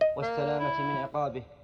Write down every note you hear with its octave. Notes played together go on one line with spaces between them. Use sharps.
D#5
A#3
E4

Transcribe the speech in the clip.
والسلامة من عقابه.